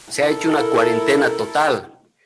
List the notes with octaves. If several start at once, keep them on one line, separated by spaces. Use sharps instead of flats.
E4 A4 A#4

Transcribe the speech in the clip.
Se ha hecho una cuarentena total.